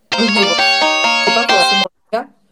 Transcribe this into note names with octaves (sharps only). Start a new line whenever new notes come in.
A#3 C5
C#5
A#3
D5
G4 C#5
D#4
A#3
A#3
G4 C5